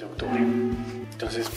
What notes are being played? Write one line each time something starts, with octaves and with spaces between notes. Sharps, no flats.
A#3 B3 F#4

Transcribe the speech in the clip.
de octubre. Entonces,